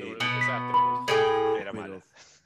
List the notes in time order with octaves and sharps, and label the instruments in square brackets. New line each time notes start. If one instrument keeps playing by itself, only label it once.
[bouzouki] B2 B3
[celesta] B6
B5
[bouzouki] A2 G#4 G5